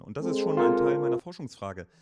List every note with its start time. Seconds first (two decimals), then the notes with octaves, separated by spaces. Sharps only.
0.20 G#3 C4 A4
0.57 F4 A#4